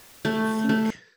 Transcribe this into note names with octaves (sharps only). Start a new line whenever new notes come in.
A3
A3